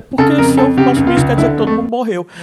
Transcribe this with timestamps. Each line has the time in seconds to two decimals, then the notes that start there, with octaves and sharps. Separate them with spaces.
0.18 C#3 A4
0.38 F2 A#4
0.57 F2 A4
0.77 C#3 G4
0.97 C#2
1.07 F4
1.17 C#2
1.37 D3 E4
1.57 F2
1.67 A3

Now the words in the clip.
Porque se eu assumir isso, quer dizer que todo mundo morreu.